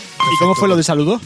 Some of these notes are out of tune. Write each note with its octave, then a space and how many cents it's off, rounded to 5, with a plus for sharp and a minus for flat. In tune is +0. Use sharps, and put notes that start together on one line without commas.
C6 +10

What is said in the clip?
¿Y cómo fue lo de saludo?